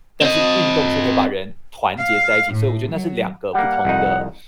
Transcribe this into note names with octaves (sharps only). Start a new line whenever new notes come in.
C4 D#5
F5
A2
F#3
G3 A#3 F#5
C2 F2 D#4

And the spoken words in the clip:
但是运动却可以把人团结在一起，所以我觉得那是两个不同的